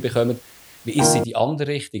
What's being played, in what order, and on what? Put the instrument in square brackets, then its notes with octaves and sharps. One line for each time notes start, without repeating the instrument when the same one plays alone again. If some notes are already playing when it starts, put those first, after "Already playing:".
[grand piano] D#3 A#3 F4 G5